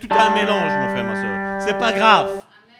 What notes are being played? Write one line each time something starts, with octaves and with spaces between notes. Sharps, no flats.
G3 A5